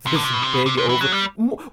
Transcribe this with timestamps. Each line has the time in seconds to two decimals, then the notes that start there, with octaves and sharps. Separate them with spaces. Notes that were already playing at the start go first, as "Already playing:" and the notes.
0.07 C3
0.15 D3
0.24 C3
0.33 B2
0.42 C3
0.53 B2
0.66 C3
0.77 C3
0.89 E3
1.01 F#3
1.12 G3